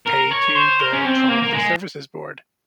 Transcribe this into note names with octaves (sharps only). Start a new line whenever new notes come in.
A#4
C#5
C5
A#4
C#4
C4
A#3
A#3
G#3